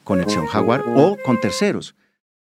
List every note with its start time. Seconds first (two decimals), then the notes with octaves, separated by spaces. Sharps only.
0.09 C#5
0.25 G#2 C5
0.33 G#4
0.39 A#4
0.55 F#2 G#4
0.85 A#2
1.11 C#5
1.16 C5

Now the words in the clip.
conexión Jaguar o con terceros.